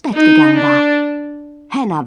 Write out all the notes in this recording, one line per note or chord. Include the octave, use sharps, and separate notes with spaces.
D#4
D4